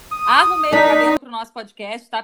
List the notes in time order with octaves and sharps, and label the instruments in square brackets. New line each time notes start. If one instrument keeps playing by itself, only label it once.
[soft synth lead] D#6
[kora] D4 [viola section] D#4 [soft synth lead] B6